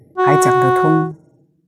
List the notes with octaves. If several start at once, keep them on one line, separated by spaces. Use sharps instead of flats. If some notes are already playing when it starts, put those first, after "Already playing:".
F#4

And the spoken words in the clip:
还讲得通。